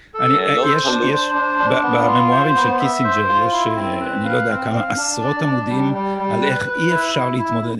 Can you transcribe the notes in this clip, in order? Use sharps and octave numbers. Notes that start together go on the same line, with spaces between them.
A4
A4
C5
D4
C5
D4
D4
B3
F4
C5
B3
E5
C5
F4
E4
C4
B4
F5
C4
F5
D4
D5
D4
G3
G3
G3
B4
B4
E4
E4
E4